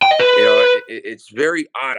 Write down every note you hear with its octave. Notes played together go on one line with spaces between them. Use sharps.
G5
D#5
B4